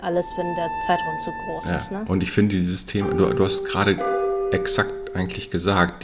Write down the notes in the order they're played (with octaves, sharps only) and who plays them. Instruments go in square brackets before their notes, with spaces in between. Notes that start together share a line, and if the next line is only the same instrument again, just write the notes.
[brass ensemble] F#1 D#2 A5
[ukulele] G4
G4 B4 F5